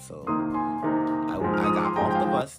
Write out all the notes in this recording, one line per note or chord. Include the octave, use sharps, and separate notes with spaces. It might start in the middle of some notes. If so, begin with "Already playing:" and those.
C3 D#3 A#3 D#4 C6 D#6
G#5 C6
C3 D#3 A#3 D#4
G#2 F3 G#3
F6
D#6
D6
C6
G#2 F3 G#3 G5 A#5
G5
F5 G#5
G5